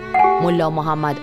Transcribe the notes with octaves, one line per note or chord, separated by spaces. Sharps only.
G4 F#5 G#5